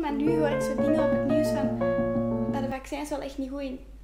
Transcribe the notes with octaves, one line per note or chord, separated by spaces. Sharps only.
A3
C#3 A#4
A3
C5
A3
A#2 C#5
D#5
A#2 C#5
A#2
A#2 D#5
A3
A#2
F3 C#5
A#2
A#2
A3
A#2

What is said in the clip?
Maar nu hoor ik zo dingen op het nieuws van, dat de vaccins wel echt niet goed, in,